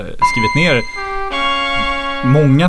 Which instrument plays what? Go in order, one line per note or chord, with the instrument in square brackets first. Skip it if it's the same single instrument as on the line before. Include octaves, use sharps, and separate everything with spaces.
[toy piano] B5 [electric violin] C7
[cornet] G4
[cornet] C#4 [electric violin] F5 C#6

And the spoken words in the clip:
eh, skrivit ner många